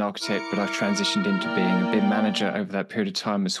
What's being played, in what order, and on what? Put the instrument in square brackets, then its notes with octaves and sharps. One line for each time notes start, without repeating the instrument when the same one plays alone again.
[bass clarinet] E4 [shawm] A#4 [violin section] D6 C#7
[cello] A#3 [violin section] D5 G5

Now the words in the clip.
architect, but I've transitioned into being a BIM manager over that period of time as